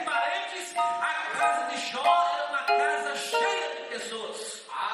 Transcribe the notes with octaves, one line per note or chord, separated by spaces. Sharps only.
F5 A#5 F6
F5 A#5 D#6
F5 G#5 D#6
F5 G#5 C6
G#4 F5 G#5 F6
A#4 D#5 A#5 F6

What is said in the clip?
e parentes. A casa de Jó era uma casa cheia de pessoas.